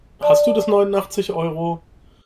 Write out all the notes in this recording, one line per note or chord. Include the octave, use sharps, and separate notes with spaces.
D5 A5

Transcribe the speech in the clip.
Hast du das 89 Euro